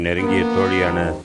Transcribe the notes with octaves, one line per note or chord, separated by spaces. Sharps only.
A#3 B3
G#2 C3 D#3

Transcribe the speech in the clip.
நெருங்கிய தோழியான